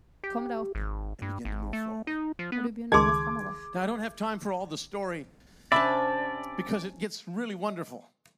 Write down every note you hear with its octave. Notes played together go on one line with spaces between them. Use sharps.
G4
G#1
G2
G#1
A3
D#4
F3
B3
C#2 D#3 D#4 G#4 C6 D6 G#6
C3 C#4 D4 D5 E5 A5 B5